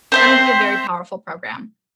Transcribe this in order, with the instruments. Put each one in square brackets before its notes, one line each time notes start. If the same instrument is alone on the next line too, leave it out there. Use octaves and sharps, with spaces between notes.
[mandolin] C4 C5 E5